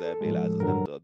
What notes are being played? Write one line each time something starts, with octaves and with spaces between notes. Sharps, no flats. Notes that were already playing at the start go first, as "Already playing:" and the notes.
Already playing: A4
A2 F3 G#3
G2 D3 F#3 A#4